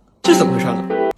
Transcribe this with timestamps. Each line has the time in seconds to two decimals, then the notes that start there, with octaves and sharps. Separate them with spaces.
0.24 F#3 C4 G4
0.90 A3 E4 G4 B4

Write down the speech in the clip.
这是怎么回事呢？